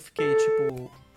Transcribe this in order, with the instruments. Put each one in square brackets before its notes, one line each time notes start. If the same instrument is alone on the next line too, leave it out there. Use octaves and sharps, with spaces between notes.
[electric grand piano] A4